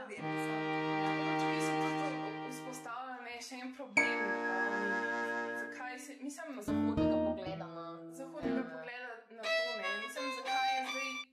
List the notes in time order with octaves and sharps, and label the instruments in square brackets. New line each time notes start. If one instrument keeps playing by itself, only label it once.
[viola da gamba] D#3 G4 A#4
[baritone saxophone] A#2 [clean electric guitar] D4 [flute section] G#6 [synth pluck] C#7
[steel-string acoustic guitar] G2 A3 D4
E2 F3 A#3 D#4 D#5 A#5
E3
F3 A3 A#3 C4 E4
[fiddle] E5
C#5
C5
G5
D6